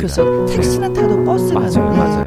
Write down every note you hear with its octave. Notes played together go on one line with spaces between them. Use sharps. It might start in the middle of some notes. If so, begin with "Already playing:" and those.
B2 B4
F#3
B2
B2
B2 G#4
B2
F#3
F#3
G#3
G#3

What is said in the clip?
그래서 네. 택시는 타도 버스는 맞아요, 예, 맞아요.